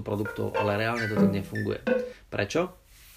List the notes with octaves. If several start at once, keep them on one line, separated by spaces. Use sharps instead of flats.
A#4
A#4 C5 A5 C6
F#6 G6 A6 B6 C#7
E3 G3 G#4
A6
A3 B4 C5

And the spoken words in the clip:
produktov, ale reálne to tak nefunguje. Prečo?